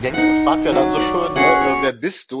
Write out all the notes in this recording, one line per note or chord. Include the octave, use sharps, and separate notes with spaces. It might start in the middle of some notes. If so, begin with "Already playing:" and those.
D#4 F#5
F#3
D5
C#4 F#4 G#4 F#5
C#5